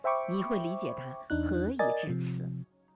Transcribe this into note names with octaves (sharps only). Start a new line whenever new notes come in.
C5 E5 G5 B5 C#6 D6
E2 D4 D#4 F#6
A#4 D5 D#5 G#5 A6
C3 F3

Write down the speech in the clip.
你会理解他何以至此。